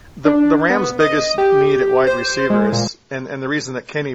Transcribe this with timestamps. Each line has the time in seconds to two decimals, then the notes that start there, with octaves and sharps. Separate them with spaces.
0.25 D4
0.70 B3
1.00 D#5
1.38 G4
2.07 C5
2.50 G#3
2.72 A#2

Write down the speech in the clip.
The the Rams' biggest need at wide receiver is, and and the reason that Kenny